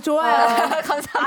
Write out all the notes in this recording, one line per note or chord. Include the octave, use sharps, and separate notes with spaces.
A#3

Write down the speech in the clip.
좋아요. 감사합니다.